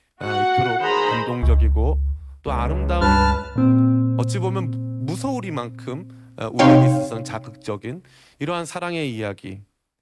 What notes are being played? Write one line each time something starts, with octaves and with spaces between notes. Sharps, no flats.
F#4 F#5
D#3 G#4 C5 A#5 B5
C#2
C#2
G2 B4 A5 F6
A#2 C4
C3 D#4 C#5 F5 G5 C6